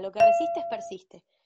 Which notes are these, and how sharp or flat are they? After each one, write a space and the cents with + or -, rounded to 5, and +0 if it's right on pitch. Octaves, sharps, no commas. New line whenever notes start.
F5 -45